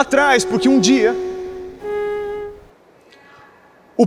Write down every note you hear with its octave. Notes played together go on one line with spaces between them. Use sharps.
F#4
G#4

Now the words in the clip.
atrás, porque um dia o